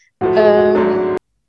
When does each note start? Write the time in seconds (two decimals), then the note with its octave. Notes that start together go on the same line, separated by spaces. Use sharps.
0.21 A2 F3 A3 F#4
0.39 G#4
0.57 F#4
0.75 G#1 G#2 F#3 A3 D4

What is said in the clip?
Um,